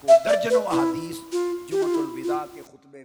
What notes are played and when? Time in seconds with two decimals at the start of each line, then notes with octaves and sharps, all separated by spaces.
0.08 E5
0.29 D5
0.50 B4
0.71 E4
1.32 F4
1.72 G4
1.83 F4
1.94 E4
2.24 F4